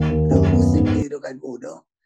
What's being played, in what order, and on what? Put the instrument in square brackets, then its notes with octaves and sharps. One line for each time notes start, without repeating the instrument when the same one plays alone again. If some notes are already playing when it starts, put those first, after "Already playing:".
Already playing: [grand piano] D#2
D#2
F#2
B3
G#2